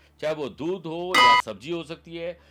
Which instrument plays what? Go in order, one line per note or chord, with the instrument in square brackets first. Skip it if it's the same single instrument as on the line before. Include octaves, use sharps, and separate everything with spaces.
[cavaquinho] B5 D#6 [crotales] B6 C7 F#7